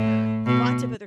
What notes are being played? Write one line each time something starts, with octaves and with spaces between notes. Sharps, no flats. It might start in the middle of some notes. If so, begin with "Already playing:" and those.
Already playing: A2
B2